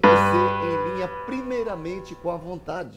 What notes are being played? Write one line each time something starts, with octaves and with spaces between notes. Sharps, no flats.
G2 B4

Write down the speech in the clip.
que ser em linha primeiramente com a vontade